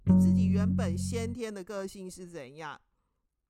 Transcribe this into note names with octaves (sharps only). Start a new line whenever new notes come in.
F#1 F#3